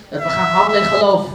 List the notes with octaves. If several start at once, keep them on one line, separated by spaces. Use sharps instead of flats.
E5
E5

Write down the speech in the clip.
Dat we gaan handelen in geloof.